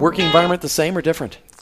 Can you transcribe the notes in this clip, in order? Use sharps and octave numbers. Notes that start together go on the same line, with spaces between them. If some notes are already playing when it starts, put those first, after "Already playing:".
Already playing: D3 F#3 A#3 D4
G#4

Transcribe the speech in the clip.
Working environment the same or different?